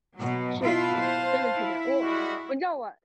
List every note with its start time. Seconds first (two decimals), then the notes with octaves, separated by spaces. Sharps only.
0.18 B2 F#3
0.60 B2 E4 F4 B4 F5 A5
1.00 C5
1.57 E4
2.02 G3 G#3 F#4